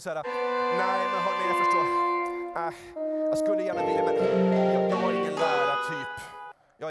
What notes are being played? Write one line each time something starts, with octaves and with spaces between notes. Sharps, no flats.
B3 B4 C5 D5 A5
F4 C6
D#4
G2 F4 A4 A#4
C3 F#3 G4 E5
D#5 G5
A#3 F#4 G4 D5 C#6
G#4 B4 D#6